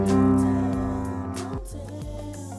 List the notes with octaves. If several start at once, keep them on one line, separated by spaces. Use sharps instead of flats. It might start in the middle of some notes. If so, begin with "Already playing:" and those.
Already playing: G2 G3
C3 C4